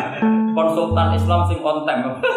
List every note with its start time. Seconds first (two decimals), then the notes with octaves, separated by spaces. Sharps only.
0.22 A3
0.91 F#2